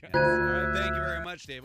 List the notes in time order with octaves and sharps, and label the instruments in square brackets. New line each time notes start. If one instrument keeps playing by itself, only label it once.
[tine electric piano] D2 [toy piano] F4 F#4 C5 [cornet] E5 [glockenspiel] F#6 G#6 D#7